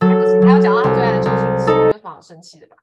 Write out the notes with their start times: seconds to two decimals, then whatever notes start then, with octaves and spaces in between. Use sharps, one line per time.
0.01 F#3 A4
0.42 F#3
0.84 C2
1.26 C2
1.67 D#4 A4